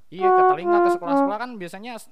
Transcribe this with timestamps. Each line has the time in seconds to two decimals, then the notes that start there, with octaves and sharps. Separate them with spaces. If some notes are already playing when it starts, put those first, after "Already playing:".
0.21 F#4
0.64 F4
1.07 C#4